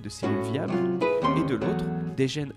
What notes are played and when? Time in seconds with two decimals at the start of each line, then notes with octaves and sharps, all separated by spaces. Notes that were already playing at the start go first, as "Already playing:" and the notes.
0.23 A2 C#4 F#4
0.68 C3 F#3 F4
1.01 E4 G#4 B4
1.22 D#2 G3 C4 C#4 C6
1.61 E2 F#3 A3